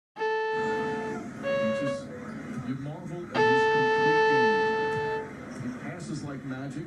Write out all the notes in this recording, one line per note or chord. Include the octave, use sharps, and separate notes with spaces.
A4
C#5
A4